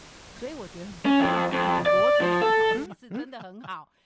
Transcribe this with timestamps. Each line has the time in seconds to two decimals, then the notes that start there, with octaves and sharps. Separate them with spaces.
1.05 C#4
1.20 F2
1.52 F2
1.86 D5
2.21 F3
2.41 A4